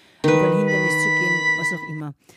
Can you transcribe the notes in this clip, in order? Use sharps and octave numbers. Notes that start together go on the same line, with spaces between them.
D#3 B4
B5